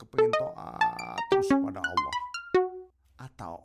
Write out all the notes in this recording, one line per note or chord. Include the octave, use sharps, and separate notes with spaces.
A4
D#5
A5
D7
A#5
G4
C#4
F#6
C6
B5
F6
F#4